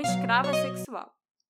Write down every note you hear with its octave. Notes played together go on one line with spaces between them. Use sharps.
B2 F#3 F5
C#5
D#5